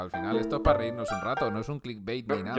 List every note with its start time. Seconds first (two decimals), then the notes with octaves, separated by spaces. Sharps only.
0.14 E4 G5
0.32 A3 A#4
0.65 G2 B3 D4 D5
1.08 E5 G5 D6 F6
1.37 A#4 G5